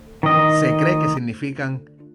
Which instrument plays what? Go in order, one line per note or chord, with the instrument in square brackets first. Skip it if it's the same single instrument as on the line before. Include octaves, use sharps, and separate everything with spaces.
[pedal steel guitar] D#3 D#5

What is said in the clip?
se cree que significan